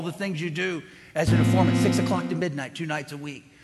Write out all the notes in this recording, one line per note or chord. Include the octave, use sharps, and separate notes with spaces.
A2 F3 B3 C4